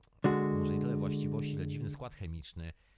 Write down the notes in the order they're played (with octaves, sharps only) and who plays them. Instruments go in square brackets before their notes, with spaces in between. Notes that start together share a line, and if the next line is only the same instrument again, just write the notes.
[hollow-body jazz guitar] D3 G#3 F#4